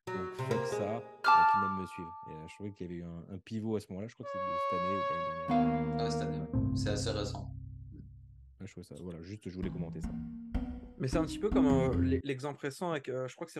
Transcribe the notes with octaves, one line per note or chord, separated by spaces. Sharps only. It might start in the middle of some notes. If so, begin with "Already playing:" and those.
F#3
C3
A#3
G#3
A5 D6 F6
C#5
D#2 A#3 B3 F5
G1 C2 A2 C4
E3
A#3
B3
D#4
C4
E2
F2